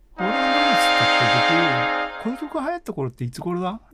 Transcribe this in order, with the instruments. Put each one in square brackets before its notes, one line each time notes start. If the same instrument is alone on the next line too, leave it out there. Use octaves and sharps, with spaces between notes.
[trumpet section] C4 D#4 G#4 D5 F5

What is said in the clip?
ホールオーツったって僕、この曲が流行った頃っていつ頃だ？